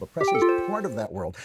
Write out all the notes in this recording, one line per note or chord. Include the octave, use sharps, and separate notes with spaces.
G4
G5
A4
F4
C5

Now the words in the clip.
The press is part of that world.